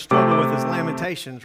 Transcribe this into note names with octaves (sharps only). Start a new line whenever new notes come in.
C3 A3 C4 D6
D6